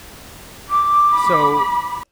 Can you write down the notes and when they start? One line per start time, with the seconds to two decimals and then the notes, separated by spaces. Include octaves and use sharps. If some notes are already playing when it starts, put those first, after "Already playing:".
0.69 D6
1.14 B5